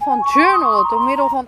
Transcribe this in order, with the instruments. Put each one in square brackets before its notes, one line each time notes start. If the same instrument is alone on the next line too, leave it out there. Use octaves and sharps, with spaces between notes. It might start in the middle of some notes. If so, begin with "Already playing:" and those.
[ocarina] G#5
G#5
C#6
C#6
C6
D#6
C#6
C6
A#5
C6
A#5